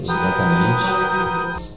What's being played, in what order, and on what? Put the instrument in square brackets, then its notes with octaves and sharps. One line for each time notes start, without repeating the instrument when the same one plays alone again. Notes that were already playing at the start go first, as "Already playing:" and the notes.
[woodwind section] F#4 A#4 B4 G5 D#6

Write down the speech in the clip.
Exatamente. vários livros.